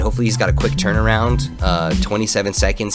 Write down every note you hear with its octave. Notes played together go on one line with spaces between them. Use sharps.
B2
B2
C#3
C#3
F#3
E3
F#2
A2
F#2
C#3
E3
E3
F#3